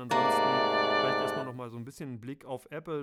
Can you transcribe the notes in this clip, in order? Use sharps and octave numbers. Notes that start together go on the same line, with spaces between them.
G#2 C3 A3 A#3 D5 F#6